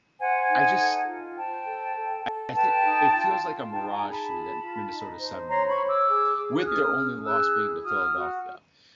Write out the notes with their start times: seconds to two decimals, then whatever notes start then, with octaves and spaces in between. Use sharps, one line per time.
0.19 C5 F#5 G#5
0.49 D#4
0.78 A4
1.07 F4
1.36 C5 G5 A5
1.66 A4
1.96 A4
2.25 A4
2.54 B4 G5 A5
2.84 D#4
3.13 F4
3.43 F4
3.72 D#4 G5 A5
3.91 G#5 A#5
4.01 G#4
4.12 A5 B5
4.31 F4
4.60 F4
4.89 D#4
5.19 C5
5.49 C#5 A#5 C6
5.68 B5 C#6
5.78 C#5
5.88 D6 E6
6.07 G#4
6.37 G#4
6.59 F#6
6.66 C#4 D#6 F6
6.96 C#4
7.25 G#4 E6 F#6
7.54 E4
7.84 F#4 D#6 F6
8.14 F#4